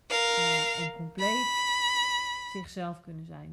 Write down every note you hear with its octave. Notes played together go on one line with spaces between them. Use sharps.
A#4 F5
B5